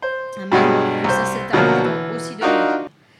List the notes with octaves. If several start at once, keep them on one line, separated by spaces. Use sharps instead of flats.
C5
G2 B2 F#3 G#3
C2 C5
D2 B2 F3 F#3 A#3
E3
D4 D#4 F4 F#4 A#4